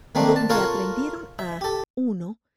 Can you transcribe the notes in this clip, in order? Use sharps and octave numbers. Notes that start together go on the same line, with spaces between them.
D#3 A3 A#3 C4 D4
A5
F4 A4 A#4 C#5 F5 F#5
E5
G4 A4